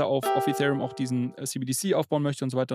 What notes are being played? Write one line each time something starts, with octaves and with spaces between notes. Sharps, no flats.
G4 A#4 E5